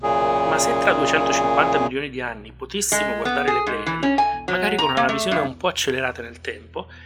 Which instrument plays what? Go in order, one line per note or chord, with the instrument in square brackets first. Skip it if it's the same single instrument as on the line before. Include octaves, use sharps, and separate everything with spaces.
[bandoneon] F#2 A#2 C#3 G#4
[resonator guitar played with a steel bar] G#3
B3
G#4
G#2
E3
C#4
G#5
F#3
A#5
A#3
A3
G2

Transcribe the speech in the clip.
Ma se tra 250 milioni di anni potessimo guardare le Pleiadi, magari con una visione un po' accelerata nel tempo,